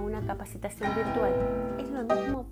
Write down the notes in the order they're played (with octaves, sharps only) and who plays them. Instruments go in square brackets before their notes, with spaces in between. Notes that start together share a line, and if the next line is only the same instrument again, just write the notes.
[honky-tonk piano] F1 G5 A#6
[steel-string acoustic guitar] B3 E4 A#4
[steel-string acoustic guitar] B2 G3 A3 [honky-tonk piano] G4 D#5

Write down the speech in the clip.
una capacitación virtual. ¿Es lo mismo?